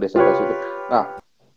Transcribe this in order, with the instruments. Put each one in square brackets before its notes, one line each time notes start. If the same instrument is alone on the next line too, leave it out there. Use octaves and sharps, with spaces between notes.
[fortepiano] F4 G4 B4 C#5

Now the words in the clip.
desentralisasi itu. Nah,